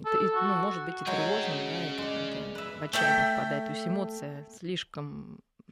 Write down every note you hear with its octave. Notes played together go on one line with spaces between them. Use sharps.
A4
F#4
F#3 G#3 G#4 C#5 G5
C#3
G#3 D5
B4 E5
A3 E5 G5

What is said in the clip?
И, ну, может быть и тревожным, да, и каким-то в отчаяние впадает. То есть эмоция слишком